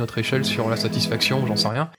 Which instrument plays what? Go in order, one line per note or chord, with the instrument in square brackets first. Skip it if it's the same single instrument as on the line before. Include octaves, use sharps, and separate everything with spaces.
[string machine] G#2 E3 G#3 B3 E4